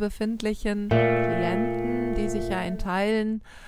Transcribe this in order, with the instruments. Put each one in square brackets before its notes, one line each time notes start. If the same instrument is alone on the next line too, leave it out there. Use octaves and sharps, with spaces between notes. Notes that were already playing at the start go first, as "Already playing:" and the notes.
[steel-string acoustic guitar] A#2 [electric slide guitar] A3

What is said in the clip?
befindlichen Klienten, die sich ja in Teilen